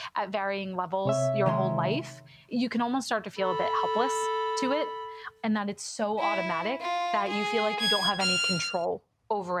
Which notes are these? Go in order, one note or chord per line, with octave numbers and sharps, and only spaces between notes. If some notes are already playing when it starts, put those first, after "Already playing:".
C3 C#5 E5
D#3 G#3 C6
A4 B5
E4
F4
G#4
G#6
F6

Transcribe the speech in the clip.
at varying levels your whole life, you can almost start to feel a bit helpless to it. And that it's so automatic that you feel like you don't have any control over